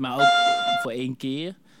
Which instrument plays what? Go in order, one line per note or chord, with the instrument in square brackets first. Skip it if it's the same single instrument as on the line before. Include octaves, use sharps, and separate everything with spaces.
[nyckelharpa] F5